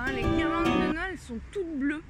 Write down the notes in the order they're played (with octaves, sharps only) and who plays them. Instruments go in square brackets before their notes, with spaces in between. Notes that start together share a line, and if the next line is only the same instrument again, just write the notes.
[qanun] G4
E4 D5
F#3 B3 C#5 D#5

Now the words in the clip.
hein. Les guirlandes de Noël sont toutes bleues.